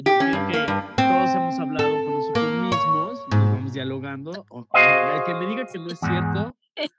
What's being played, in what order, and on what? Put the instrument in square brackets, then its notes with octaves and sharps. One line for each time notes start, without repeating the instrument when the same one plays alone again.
[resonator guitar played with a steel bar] G4
C#4
G2
A#3
G2
[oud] C4
A4
A#3
C#5
G#2
[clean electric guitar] F#4 G#4 A4 C5 D#5 F5
E2 G#2